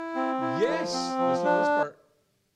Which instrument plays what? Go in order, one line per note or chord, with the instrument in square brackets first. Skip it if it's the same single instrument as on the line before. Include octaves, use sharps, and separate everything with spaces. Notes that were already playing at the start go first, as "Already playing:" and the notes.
Already playing: [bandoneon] E4
C4
E4
F3
C4
F3
D4